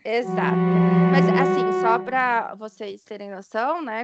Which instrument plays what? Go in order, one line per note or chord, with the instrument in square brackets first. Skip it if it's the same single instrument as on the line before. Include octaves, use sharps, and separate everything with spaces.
[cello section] F3 G3 [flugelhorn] F#4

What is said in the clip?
Exato. Mas, uhum. assim, só para vocês terem noção, né?